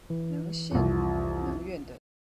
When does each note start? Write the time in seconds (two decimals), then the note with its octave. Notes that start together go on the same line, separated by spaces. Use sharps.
0.10 E3
0.71 C2 F2